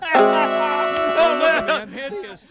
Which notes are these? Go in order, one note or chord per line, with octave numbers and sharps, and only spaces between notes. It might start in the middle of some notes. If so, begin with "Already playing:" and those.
G#3 C4 F#4 D5 E5